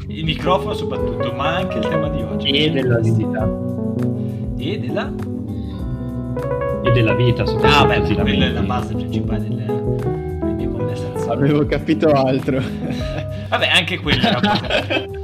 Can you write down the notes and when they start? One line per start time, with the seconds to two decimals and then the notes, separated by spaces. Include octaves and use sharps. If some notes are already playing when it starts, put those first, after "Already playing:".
Already playing: C#2 F#2 C#3
0.09 G#3
0.28 B3
0.46 E3 G#4
0.65 G#2
0.71 A4
0.83 G#3
0.95 B4
1.02 B3
1.20 C#3 C#5
1.39 D#2
1.45 C#5
1.58 F#3
1.70 D#5
1.76 A3
1.85 B4
1.94 D#3 C#5
2.12 E2
2.31 G#3
2.49 B3
2.68 E3
2.86 G#2
3.05 G#3
3.23 B3
3.41 F#3 C#5
3.60 B2
3.78 A3
3.97 B2
4.15 G#3
4.34 A2
4.52 B3
4.70 A2
4.89 G#3
5.08 A2
5.26 B3
5.45 A2
5.63 F#3
5.81 B2
6.00 B3
6.18 B2
6.37 C#3 B4
6.44 C#5
6.51 B4
6.56 D#2
6.61 C#5
6.74 G#3
6.86 C#5
6.92 B3
7.10 B2 B4
7.29 C#2
7.47 A3 A4
7.56 G#4
7.64 C#2 A4
7.84 D#3 G#4
8.03 E2
8.22 A3
8.39 E2
8.58 G#3
8.77 A2
8.94 B3
9.14 A2
9.32 G#3
9.50 B2
9.68 B3 G#4
9.87 B2
10.06 D#3 F#4
10.24 D#2
10.42 G#3 E4
10.61 B3
10.80 D#3 B4
10.98 F#2
11.16 F#3 A4
11.35 A3
11.53 D#3
11.72 F#2
11.90 G#3
12.08 B3
12.27 D#3
12.45 D#2
12.64 G#3
12.82 B3
13.01 C#3 D#5
13.19 C#2